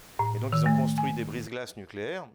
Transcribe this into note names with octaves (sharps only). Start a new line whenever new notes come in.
A2
D#3
A3
G#5